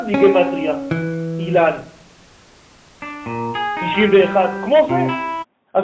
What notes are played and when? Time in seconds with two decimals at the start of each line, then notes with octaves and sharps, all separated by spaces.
0.14 C#4
0.91 E3
3.02 D4
3.26 A#2
3.55 G#4
3.77 D#4
3.94 G3
4.22 G3
4.89 C3
5.09 E4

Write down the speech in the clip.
בגמטריה, אילן. 91, כמו זה. אז